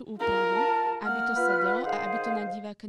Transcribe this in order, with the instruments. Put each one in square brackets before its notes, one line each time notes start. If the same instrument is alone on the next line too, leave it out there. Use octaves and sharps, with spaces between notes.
[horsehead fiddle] F4 A#4 [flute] G#4
[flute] A5
[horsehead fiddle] A#3 F#5 [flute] F6
[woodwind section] F4 B4 [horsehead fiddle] F#5
[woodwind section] D#3 G#4 C5 [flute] F5